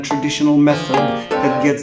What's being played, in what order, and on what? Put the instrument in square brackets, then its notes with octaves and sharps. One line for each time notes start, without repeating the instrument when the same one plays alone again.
[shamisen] A3
[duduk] E3 [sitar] F3
[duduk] A#3 [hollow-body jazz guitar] G4 [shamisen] G#4 D5
[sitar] G2 [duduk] C4 [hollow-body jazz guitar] A4 B4 C#5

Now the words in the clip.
traditional method that gets